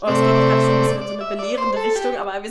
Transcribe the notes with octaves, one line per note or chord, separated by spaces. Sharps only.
C3 A3 C4 D5
E5
D5
E5
D5
D5
D5
E5
D5
C5
A4
G4